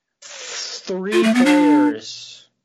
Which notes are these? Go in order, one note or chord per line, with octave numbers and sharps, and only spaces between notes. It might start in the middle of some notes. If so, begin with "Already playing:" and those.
F4
A3
B3
D4